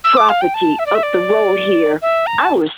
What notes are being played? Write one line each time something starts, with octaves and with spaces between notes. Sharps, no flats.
E6
D6
F5
G5
A5
E5
D5
E5
D5
E5
A#5
A5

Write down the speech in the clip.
property up the road here, I was